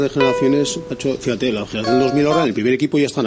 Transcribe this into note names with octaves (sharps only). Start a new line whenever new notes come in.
B4
C#5 F5
F4 C6 D6